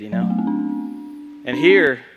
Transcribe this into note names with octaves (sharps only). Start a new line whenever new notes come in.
F#3
A3
B3
C4
D4
D4
C4